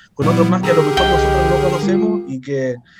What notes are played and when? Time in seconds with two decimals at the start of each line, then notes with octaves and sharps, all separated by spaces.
0.22 A#2 F#3 G3 B3 E4
0.63 D3 G4 G#4 A#4 A#5 E6 A#6
0.97 C2 D#5 G5
1.83 G3 F4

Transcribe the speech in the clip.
otros más que a lo mejor nosotros no conocemos y que,